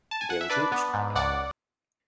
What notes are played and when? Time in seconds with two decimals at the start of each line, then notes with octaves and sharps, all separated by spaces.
0.11 A5
0.21 G#5
0.30 F#5
0.41 E5
0.50 D4 B4 D5
0.72 B3
0.94 G#2
1.15 C#2 D5 F#5